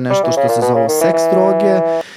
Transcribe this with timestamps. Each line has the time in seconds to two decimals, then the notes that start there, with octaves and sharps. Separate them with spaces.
0.10 G3
0.23 E3
0.37 C#3
0.48 A#2
0.61 B2
0.74 C#3
0.88 D#3
1.01 E3
1.13 E3